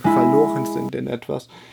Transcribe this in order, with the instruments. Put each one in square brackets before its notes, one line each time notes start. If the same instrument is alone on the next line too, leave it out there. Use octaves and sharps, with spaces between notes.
[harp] G#3 E4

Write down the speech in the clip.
verloren sind in etwas,